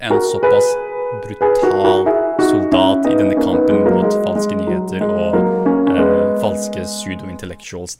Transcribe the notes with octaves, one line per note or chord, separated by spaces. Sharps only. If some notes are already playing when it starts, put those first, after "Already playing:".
F#4 A#4
G#4 B4
G#4 B4
F#4 A#4
F#4 A#4
E4 G#4
D#4 F#4
C#4 E4
B3 D#4
A#3 C#4
B3 D#4
G#3 B3
F#3 A#3
G#3
G#3
F#3
G#3
F#3 A#3
A#3 C#4
C#4
G#3 B3